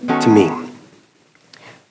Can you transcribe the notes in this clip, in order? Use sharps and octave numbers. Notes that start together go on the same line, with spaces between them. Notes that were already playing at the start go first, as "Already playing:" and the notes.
Already playing: B3
D#3 G#3 C#4 F#4 A4